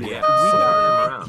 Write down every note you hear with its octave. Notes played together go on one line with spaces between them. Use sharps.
D#5